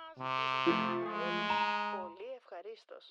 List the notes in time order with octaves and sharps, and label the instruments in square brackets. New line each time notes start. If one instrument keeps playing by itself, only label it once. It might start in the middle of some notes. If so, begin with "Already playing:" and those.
[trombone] C3
[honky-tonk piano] F3 A3
[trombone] G#3
[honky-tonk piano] A#5 E7